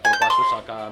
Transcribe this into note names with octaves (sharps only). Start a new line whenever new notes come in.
G#5
G6
A5
C6